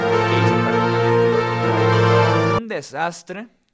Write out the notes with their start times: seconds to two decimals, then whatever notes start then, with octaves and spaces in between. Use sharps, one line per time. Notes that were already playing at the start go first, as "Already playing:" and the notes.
Already playing: A2 F3 A#4
0.12 A4
0.42 A#2 F3 A4
0.72 A#4
1.03 A#2 F3 A#4
1.32 A4
1.62 A2 F3 A#4
1.77 A4 C5
1.92 A#4 D5
2.07 A4 C5
2.22 A2 E3 A#4 D5